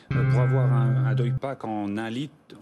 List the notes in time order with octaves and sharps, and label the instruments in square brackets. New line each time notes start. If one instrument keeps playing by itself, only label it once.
[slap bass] C3